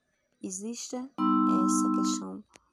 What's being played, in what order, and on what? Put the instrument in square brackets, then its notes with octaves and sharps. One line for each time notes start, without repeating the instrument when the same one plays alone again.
[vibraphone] G3 B3 D#4 C6 E6